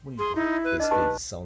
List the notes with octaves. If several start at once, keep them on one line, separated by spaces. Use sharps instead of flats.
G#4 C6
D#4 E4
B4
D4 B4 D#5
D#4 G4 B4 A5